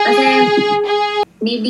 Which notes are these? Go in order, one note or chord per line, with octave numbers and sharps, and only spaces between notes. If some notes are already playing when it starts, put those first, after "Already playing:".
Already playing: G#4
G#4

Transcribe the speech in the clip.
Kasi maybe